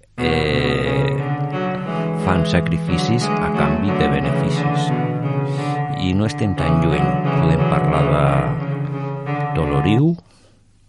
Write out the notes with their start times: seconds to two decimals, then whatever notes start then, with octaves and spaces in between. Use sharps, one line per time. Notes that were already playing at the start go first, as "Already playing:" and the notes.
0.18 B2
0.52 B2
0.85 C#3
1.18 D3
1.52 D3 F#3
1.85 E3 G#3
2.19 E3 G#3
2.87 D3 F#3
3.20 E3 G#3
3.54 F#3 A3
3.87 D3 F#3
4.21 C#3 E3
4.55 D3
4.88 B2
5.22 C#3
5.55 D3
6.23 D3
6.56 C#3 E3
6.90 D3 F#3
7.24 C#3 E3
7.57 D3 F#3
7.91 C#3 E3
8.25 D3
8.59 C#3
8.92 C#3
9.26 D3
9.59 D3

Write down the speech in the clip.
eh, fan sacrificis a canvi de beneficis. I no estem tan lluny. Podem parlar de Toloriu,